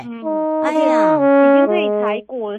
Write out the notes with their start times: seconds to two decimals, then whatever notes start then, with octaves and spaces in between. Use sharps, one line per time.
0.25 D#4
0.72 D#4
1.19 C#4
1.67 G#3